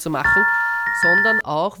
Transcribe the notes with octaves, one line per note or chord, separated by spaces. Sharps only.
A#5 C#6 F6 A6
A#6
A6
A6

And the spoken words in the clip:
zu machen, sondern auch,